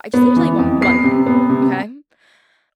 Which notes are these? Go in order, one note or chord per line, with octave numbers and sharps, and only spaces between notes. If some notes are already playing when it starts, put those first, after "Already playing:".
B3
E3
F2
B3 C7
C3
B3
C3